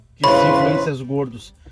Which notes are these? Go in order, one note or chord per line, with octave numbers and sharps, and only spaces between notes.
F2 C#3 E4 B4 C#5 B5 C6